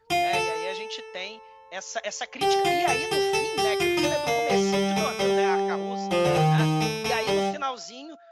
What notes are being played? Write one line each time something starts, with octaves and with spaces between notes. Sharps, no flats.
F4
A4
G4
F4
A4
G4
A4
G4
F4
D#4
D4
A#3
G3
G3
A3
G3
F3
D3
D#3
D#3
A3
A3
G3